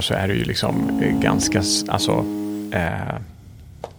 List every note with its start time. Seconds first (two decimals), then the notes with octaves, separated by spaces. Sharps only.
0.68 A1
1.41 G#2
1.99 G#2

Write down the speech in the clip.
så är det ju liksom eh, ganska, alltså, eh,